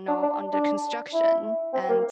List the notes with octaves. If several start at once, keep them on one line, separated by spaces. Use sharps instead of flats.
D4
D4
D4
E4
C4
A#3